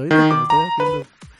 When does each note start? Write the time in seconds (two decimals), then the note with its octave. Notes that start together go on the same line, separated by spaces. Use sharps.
0.11 D#3
0.31 D6
0.50 A#5
0.80 B4